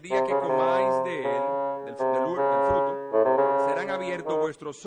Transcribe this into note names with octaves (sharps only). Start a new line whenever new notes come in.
C3
C#3
C#3
C3
C#3
C3
C#3
A2
C3
C#3
C#3
D#3